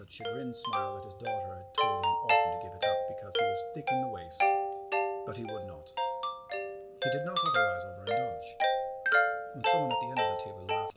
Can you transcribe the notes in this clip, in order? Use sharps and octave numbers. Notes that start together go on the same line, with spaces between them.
A#4 F5
C6
G4 C5 G5 D6
C5 G5
A4 D5 G5 C6
A#5
A4 D5 F5 A5
C5 D#5 G5
A#4 F5
C5 G5
G4 D5 F5 G5
G4 D5 F5 A5
C5 G5
C5 F5 A#5
D6
G4 D5 F5
C5 F5 G6
D6
D#6
C5 F5 F6
A#4 D5 F5
C5 D#5 G5
G6
A4 D5 F5 F6
A4 C5 F5 A5
A#5
A4 C5 D#5 G5 A5
A4 D#5 G5 A5